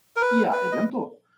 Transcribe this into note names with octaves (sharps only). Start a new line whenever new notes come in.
A#4
B4
B4
D#5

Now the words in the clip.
e arrebentou.